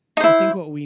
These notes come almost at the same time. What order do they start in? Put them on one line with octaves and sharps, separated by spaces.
D#4 C5 E4